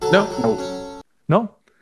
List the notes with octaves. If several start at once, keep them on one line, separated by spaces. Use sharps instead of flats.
F#3 A4
F#3
C#4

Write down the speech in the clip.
No. No. ¿no?